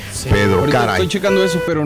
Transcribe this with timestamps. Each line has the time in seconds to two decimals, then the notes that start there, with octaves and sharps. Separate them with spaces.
0.28 A4
1.27 B4